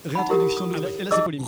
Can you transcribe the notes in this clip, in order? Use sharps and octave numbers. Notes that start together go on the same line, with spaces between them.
D#4 F#5 B5
E4 G4 A#4
D#6
D#4 G#4 D#5 D6 E6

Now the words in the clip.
Réintroduction de Et là, et là, c'est polémique.